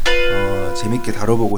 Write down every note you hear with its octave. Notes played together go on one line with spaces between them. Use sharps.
F4 B4